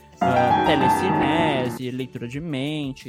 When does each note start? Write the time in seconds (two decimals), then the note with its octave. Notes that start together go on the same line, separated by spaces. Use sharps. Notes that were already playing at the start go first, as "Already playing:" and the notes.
0.21 F#2 F5
0.36 G5
0.50 D#3 G#5
0.55 F#3
0.66 A#5
0.80 F#2 A5
1.09 D#3 F#3
1.39 A#2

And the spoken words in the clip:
Uh, telecinese, leitura de mente.